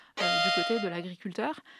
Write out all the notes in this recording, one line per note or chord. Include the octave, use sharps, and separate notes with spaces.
D#5 F5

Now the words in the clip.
euh, du côté de l'agriculteur